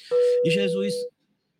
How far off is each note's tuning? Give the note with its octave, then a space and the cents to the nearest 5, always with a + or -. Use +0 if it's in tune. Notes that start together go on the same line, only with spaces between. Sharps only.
B4 -10